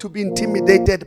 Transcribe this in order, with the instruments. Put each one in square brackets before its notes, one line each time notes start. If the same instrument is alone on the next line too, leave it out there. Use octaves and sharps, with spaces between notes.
[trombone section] A#2 F3 A#3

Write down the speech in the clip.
to be intimidated